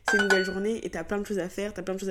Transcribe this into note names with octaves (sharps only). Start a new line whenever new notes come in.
G6
F#6
F#6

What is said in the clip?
C'est une nouvelle journée et t'as plein de choses à faire, t'as plein de choses